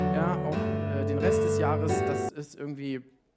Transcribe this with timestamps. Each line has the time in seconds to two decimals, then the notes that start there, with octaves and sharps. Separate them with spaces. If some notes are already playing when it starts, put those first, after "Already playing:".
Already playing: E2 D3 F#3
0.52 G2 D3 A3
1.20 G2 D3 A3
1.88 A2 G3 B3 F#4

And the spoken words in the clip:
Ja, auch äh, den Rest des Jahres, das ist irgendwie